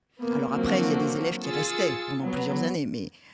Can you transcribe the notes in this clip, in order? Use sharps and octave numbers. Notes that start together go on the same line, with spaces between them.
A#3 B3
D3 F3 F#3 A#3 C4 F#4
F4 G#4 E6 A6 C#7
F#3 B3